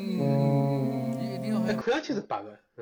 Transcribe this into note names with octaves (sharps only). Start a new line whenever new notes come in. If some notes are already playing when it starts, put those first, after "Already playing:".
Already playing: A3
C#3
C3 A#3
A3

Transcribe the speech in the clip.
嗯嗯嗯嗯，伊一定要好像看上去是白个。